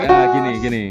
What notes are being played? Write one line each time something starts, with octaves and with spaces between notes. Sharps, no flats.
F#4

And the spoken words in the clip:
Ya gini gini.